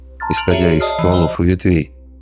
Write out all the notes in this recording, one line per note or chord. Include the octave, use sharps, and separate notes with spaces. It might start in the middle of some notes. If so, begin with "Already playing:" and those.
A5 A#5 C6 F6 A6
F6 D7 F7 F#7
F#4 G#4 C#5 E5
D5 D#5 A5 D#6 F6 C7
E3
C5 D#5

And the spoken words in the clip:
исходя из стволов и ветвей.